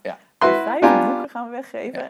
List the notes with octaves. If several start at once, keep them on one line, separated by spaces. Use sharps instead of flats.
E4 F#4 B4 E5 C6
B3 D4 F4 G4 G#5 A#5